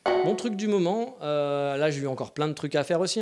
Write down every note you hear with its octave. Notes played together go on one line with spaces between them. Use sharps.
F#4 E5 F#5